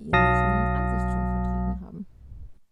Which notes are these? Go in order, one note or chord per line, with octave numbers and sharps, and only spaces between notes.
B1 F#3 F5 A5 D#6 A#6